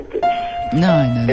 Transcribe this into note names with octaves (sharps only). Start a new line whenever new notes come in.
F5
E5